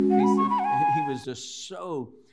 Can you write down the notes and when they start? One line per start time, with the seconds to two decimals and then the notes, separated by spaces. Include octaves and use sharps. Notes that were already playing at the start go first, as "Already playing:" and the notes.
Already playing: G#3 C#4 F#4
0.11 F#5
0.20 G#5
0.23 B5
0.37 C#6
0.50 B5
0.59 F#5
0.65 G#5